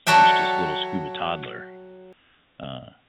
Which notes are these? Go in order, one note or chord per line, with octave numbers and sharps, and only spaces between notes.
F#3 F#4 A4 E5 G5